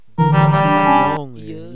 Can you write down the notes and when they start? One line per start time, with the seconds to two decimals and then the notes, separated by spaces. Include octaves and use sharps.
0.18 D3 E3 A#4
0.33 G3
0.52 G3
0.65 D4
0.86 C#4 G#5 A5